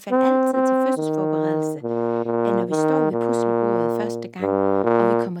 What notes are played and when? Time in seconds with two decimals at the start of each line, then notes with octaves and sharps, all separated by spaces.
0.11 C4
0.54 C4
0.97 D#3
1.82 A#2
2.26 A#2
2.69 D#3
3.12 A#2
4.41 G2
4.84 A#2